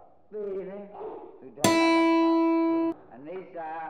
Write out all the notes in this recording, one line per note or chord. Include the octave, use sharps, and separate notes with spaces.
E4